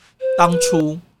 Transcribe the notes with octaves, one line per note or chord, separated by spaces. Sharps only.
C5
B4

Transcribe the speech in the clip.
当初